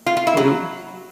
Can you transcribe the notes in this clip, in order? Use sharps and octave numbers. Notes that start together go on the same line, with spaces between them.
F4
F4
E4
F#3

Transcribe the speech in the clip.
ഒരു